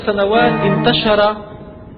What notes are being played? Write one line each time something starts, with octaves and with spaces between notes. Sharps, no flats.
D#3 A3 D#4 D#5